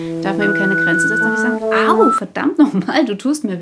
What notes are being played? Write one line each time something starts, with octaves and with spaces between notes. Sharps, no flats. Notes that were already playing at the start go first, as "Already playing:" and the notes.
Already playing: E3
F#6
A3
A3
E6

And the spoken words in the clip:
darf man ihm keine Grenze setzen, darf ich sagen, au, verdammt nochmal, du tust mir